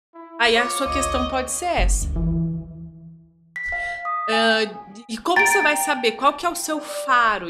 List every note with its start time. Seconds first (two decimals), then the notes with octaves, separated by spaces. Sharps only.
0.14 E4
0.54 F4 C#5 D6
0.86 A1 D2 C#5 D#5
1.78 F#1
2.02 D2
2.16 E3
3.56 B6
3.72 F5
4.05 D#6
4.32 G#5
5.36 G5 A#5 A6 D7
6.75 D5